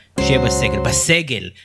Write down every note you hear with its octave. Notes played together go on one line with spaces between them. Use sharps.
C#2 F#3 G#3 C#4 C5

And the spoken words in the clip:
שיהיה בסגל. בסגל.